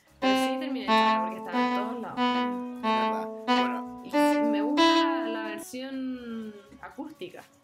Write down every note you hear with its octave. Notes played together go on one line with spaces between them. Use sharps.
C4
A3
B3
B3
A3
B3
D4
E4